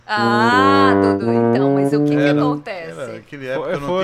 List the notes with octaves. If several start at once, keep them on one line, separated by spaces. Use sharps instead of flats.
A#2
G2
A#2
C#3
D3